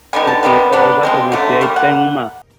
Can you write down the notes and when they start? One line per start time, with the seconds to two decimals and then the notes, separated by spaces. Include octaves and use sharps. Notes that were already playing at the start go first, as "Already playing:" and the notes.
0.13 D3 G3 B3 D#4 G#5
0.27 A5
0.43 C3 D#3 G3 B3
0.73 F#3 B3 D4
1.03 F3 G#3 C4
1.32 D3 F#3 A3
1.61 G3 A#3
1.76 F#5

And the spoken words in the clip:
porque eu já presenciei, tem uma,